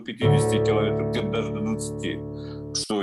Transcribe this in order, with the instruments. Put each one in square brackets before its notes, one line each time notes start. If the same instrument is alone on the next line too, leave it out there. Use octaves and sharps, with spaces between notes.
[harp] D2 A2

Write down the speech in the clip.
50 километров, где-то даже до 20 что